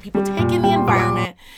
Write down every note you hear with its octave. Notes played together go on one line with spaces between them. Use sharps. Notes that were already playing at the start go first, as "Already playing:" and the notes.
G3
A#2
G3 G5
C6
A#2 D6
D6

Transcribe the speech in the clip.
People take in the environment,